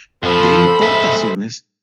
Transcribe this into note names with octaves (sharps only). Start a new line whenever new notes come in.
F2 F3 A4 C5 B5
G#3 E5